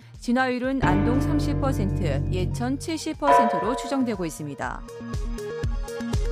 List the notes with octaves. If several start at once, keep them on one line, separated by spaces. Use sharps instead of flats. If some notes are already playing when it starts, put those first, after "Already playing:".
F#1 D3 D4
A#4 C#5 D5 F5 B5